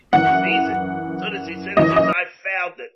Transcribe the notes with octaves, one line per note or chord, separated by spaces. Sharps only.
F#2 E3 F#5
F#2 E3 D#5
D#5